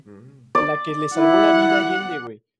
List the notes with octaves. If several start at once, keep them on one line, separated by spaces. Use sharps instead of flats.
D5
E4 F#5